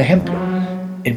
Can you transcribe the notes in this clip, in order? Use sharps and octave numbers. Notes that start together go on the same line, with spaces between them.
F2
F3
F#3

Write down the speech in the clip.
ejemplo. En